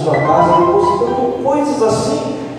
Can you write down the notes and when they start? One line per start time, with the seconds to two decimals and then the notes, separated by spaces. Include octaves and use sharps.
0.14 B6
0.25 C6
0.37 B5
0.49 B5
0.61 C6
0.83 B5
1.07 G5